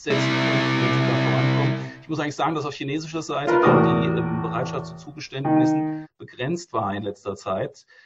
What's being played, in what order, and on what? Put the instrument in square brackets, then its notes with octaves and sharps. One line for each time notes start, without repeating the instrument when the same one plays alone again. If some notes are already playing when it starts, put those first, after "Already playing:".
[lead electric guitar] C3 E4
[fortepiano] F4 A#4 B4
E2 A2 F#4 A#4 D6 D#6
D#3